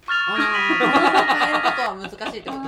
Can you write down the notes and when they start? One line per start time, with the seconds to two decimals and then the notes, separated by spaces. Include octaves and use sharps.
0.08 C#6 F6 A6 F7
0.34 D#6 F6 G#6 A#6 D7 D#7
0.52 C#6 D#6 B6 D#7 F#7
1.17 A#6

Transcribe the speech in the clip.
ああ他人を変えることは難しいってこと？